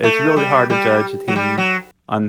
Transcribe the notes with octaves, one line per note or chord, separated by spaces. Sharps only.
A3
G3
G3
F#3
G3
F#3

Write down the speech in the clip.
it's really hard to judge a team on